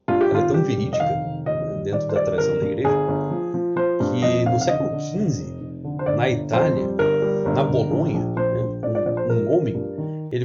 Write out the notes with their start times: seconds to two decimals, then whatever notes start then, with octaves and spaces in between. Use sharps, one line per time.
0.08 G2 F4
0.21 G4
0.31 G#1 F4
0.54 G3 G4
0.77 F1
0.93 D#5
1.00 D#3 F5
1.23 F1
1.46 D#2 D#5
1.70 G3
1.92 D#3 D5
2.09 C5
2.16 G3 D5
2.38 G1 A#4
2.62 G2
2.84 G1 G#4
3.08 G1
3.31 F3
3.54 F3
3.76 F3 C5
4.00 G2
4.22 F2 D#5
4.46 F1 F5
4.61 F5
4.68 D3 D#5
4.92 D3
5.15 F1
5.38 F1
5.61 F1
5.84 D3
5.99 C5
6.06 G1 D5
6.30 G1
6.53 F2 C5
6.76 G3
6.99 G1 A#4
7.22 G3
7.45 G1
7.69 G1
7.91 A#1
8.14 A#1
8.37 A#1 C5
8.61 A#1
8.83 F3 D5
8.95 D5
9.06 A#1 D5
9.17 C5
9.30 F3 A#4
9.52 F3
9.75 G2
9.98 D#3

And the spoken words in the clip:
ela é tão verídica né, dentro da tradição da igreja que no século XV, na Itália, na Bolonha, né, um, um, homem ele